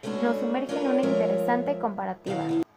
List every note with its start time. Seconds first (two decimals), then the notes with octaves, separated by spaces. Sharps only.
0.03 G#3 A3 B3 C#4 D4 F#4
0.69 C#4 D4 F4 A#4 B4 C#5
1.03 F3 G#3 A#4 C#5 E5
2.27 B2 D#3 E4 F5 F#5
2.49 E2 C3 B3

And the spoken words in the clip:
nos sumerge en una interesante comparativa